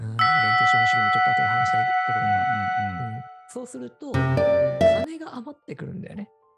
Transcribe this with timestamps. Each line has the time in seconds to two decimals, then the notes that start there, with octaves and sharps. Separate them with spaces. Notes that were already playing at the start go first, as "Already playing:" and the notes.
0.19 F#5 E6 B6
4.14 C3
4.37 D5
4.81 E5